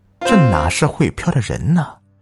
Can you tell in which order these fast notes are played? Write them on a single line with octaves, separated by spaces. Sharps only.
F4 C5 C4